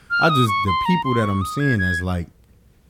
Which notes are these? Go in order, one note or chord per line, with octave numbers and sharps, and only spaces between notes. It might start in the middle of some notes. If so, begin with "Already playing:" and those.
F6
D#6
C#6
C6
A#5
C6
C#6
D#6
G#6
G#6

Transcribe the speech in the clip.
I just the people that I'm seeing as like,